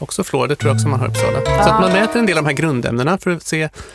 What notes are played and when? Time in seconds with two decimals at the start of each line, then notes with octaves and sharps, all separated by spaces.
0.61 A2 F#5
1.15 A#4 C5
1.45 C2 C#3 E4 C#5
1.87 D#4 F#4 D7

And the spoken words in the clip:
Också fluor, det tror jag också man har i Uppsala. Ja. Så att man mäter en del av de här grundämnena för att se